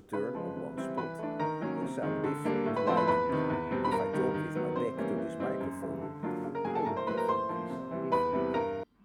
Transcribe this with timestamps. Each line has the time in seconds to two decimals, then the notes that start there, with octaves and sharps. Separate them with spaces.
0.13 C#3 B4 B5
0.35 F3 G#3
0.56 C3
0.77 E3 G3 C4 E4
0.97 E3 B4 B5
1.19 A3 D4
1.39 D#3 A#4 A#5
1.61 F#3 A#3 C#4
1.82 C3
2.03 D#3 G#3
2.24 D3
2.44 G3 A#3 D4
2.65 A2
2.76 B4 B5
2.87 F3 A3 C4 C5 C6
2.97 B4 B5
3.07 E2 B4 B5
3.29 C3 D#3
3.50 E2
3.71 B2 G3 C4
3.84 B5
3.92 G2 A#4 A#5
4.13 D#3 G3
4.34 D#3
4.55 F#3 B3
4.75 C3 C5 C6
4.97 E3 G3 A#3 C#4
5.18 E3
5.39 G3 C4 D#4
5.60 F#2
5.81 C#3 E3 G3
6.02 D3
6.23 F#3 A#3 D4 F4
6.44 C#3
6.55 A#4 A#5
6.65 F#3 A#3 G#4 G#5
6.75 A4 A5
6.86 A2 A#4 A#5
6.96 C5 C6
7.07 F#3 A#3 B4 B5
7.18 A#4 A#5
7.28 A2 C5 C6
7.49 F3 A#3
7.70 C3
7.91 E3 G3
8.12 E2 B4 B5
8.33 C3 E3 G3 B3
8.54 G2 A#4 A#5